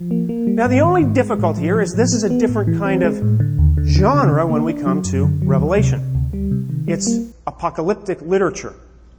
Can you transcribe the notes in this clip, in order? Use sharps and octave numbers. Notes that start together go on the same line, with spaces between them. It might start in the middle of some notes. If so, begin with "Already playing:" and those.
Already playing: F3
A#3
A#3
G3
G#2
D#3
G#2
G#3
A2
F3
F3
A2
B3
B3
A2
E3
C4
G#3
A2
D3
D#2
D3
D3
C#3
C#3
A#3
D4
F#3
F#2
D3
F#3
D2
C3
C3
D2
G3
C3
D#3
G3
A#3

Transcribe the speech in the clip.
Now, the only difficulty here is this is a different kind of genre when we come to Revelation. It's apocalyptic literature.